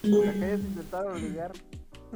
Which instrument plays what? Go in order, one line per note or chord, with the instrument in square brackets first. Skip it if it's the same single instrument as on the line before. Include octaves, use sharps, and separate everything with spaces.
[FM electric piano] G#3
G#4
G3